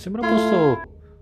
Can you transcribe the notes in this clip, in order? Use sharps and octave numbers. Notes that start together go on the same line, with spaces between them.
A3 E4 F4